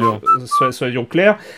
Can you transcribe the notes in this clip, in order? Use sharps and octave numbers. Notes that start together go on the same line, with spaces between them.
C6
E6
D6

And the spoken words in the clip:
soyons clairs.